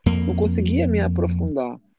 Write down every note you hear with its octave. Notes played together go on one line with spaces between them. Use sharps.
F2 A#3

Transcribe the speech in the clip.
não conseguia me aprofundar.